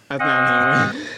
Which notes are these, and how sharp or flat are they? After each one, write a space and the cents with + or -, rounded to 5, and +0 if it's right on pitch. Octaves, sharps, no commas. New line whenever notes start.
C4 +35 D#5 +0 F#5 -30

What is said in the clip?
Hát nem, nem.